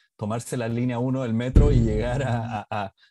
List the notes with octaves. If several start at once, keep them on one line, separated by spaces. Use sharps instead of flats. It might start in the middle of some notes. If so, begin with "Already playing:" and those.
A#2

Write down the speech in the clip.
tomarse la línea 1 del metro y llegar a, a,